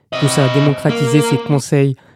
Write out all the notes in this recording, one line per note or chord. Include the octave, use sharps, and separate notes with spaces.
C3 D#5
A#3